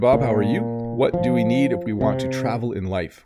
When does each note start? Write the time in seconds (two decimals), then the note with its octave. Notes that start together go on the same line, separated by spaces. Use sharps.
0.13 A#2
1.14 F3
2.01 C3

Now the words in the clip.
Bob. How are you? What do we need if we want to travel in life?